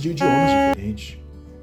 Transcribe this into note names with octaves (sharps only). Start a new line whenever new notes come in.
C#4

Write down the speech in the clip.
de idiomas diferentes.